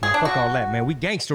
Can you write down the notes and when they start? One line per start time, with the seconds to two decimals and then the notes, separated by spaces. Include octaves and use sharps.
0.03 G#4
0.14 D4
0.25 F#4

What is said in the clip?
man. Fuck all that, man. We gangster